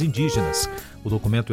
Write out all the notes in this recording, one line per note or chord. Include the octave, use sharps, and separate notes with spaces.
A#4
G4